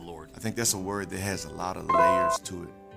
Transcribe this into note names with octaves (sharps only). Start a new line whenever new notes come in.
B4 E5 C6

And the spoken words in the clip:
Lord. I think that's a word that has a lot of layers to it.